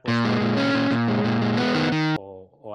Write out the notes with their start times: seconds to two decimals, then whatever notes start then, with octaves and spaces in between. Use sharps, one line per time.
0.08 A#2
0.25 G#3
0.41 A#2
0.57 C#4
0.75 A#2
0.91 A#2
1.08 G#3
1.24 A#2
1.42 G#3
1.57 B3
1.75 D#3
1.92 D#3